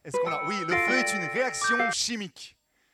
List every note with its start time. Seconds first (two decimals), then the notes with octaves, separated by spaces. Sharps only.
0.14 B4
0.26 G5 E6 C#7
0.71 F4 A4 F5 A6 A#6 D7
0.88 A4 D5 G5
1.62 D6 G6
1.79 A4 F5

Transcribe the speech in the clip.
Est-ce qu'on l'a? Oui, le feu est une réaction chimique.